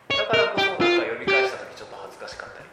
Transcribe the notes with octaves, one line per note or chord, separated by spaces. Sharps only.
C#5
A#4
G4
F4
G4